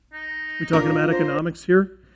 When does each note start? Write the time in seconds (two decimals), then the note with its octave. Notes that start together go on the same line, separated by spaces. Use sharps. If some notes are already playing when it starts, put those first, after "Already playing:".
0.13 D#4
0.73 D4 F4 A#4 A#5
1.11 C5 A#5